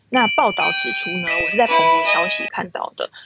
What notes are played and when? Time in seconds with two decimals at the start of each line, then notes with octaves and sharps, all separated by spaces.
0.14 D7 F#7
0.59 G5 D#7
1.27 D#5 B6 E7
1.64 E4 B4
2.06 D#5 G#5